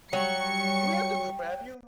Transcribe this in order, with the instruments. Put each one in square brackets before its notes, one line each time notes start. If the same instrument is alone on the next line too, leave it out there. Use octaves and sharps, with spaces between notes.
[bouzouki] F#3 [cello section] G3 [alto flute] G5 [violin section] C#6 C#7